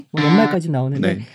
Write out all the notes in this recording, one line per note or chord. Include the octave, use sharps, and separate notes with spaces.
D3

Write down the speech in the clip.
뭐 연말까지 나오는데 네.